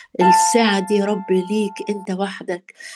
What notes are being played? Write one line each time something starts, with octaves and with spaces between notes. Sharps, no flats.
F5 A5